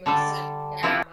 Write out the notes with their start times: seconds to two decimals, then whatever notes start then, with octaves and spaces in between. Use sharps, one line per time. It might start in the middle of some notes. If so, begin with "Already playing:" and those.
0.06 D3 G3 D4 A4
0.83 F3 C4 E4 G4